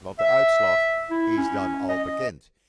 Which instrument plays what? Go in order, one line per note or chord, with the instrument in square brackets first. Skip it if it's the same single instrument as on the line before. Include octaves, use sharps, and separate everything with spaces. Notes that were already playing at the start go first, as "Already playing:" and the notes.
[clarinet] E5
E4
C#4
D#5